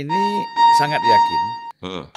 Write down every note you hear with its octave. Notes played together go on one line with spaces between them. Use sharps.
A#5
A#5
A#5